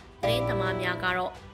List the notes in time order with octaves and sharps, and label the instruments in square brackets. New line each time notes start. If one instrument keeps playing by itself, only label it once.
[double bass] A#1 [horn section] E4 [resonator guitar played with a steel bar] G4 [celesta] D5 F5